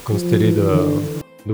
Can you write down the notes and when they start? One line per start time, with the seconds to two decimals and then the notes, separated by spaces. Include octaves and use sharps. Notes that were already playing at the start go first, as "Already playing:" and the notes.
0.12 F3
0.42 E3
0.71 D3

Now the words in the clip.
constellé de, de